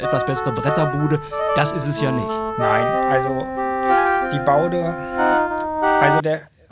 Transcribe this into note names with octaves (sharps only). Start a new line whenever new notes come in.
F#4 D#5
A4
F#4 D#5
A4
A4 D5
D#5
D5
E4
A3
A4
G4 D#5
C4
C4
G4
F4 G5
G#5
G5
C4
C4
F4
D#4 F#5
D#4
G4 F#5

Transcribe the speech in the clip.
etwas bessere Bretterbude. Das ist es ja nicht. Nein, also die Baude, also der,